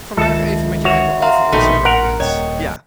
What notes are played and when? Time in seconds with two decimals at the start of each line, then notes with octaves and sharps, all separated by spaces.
0.17 C#2 D#3 G#3 F4 A4 E5 A5
0.85 F#4 C#5 E5
1.22 E5 F5 A#5 C6
1.52 A#1 B2 D#3 A3 C6 B6 C#7
1.85 A#4 F#5
2.20 D#1 C#5 D#5 G5